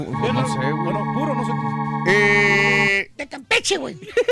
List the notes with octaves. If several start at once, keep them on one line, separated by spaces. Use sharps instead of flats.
D3 A3 G#5 A#5 C#6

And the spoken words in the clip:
Sí, no sé, güey. Bueno, puro, no sé cómo se Eh, De Campeche, güey.